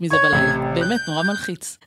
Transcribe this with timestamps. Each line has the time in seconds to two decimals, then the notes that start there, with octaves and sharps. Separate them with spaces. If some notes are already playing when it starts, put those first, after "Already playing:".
0.10 C#5 C#6 G#6
0.32 A1 C3
0.81 F#6 G6